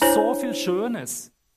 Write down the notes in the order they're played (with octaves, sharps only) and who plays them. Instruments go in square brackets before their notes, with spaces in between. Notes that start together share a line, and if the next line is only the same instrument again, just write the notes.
[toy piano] D4 E4 C5 C#5